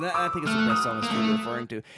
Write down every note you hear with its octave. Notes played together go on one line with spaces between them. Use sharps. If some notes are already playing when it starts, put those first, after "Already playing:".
Already playing: C#6 D6
D6 E6
A3 F6
F#6
D#6 F6
A#3
A3